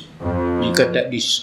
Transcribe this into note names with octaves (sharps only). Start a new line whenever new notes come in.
F2